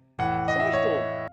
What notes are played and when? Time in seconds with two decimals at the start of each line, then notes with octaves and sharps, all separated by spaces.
0.19 A2 E3 F#5
0.48 D#5
0.60 E5
0.73 C#5